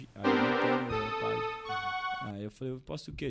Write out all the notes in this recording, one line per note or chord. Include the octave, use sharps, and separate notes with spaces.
B3 C4 D4 G4 A#4 C5
A4 D#6
F#5 C#6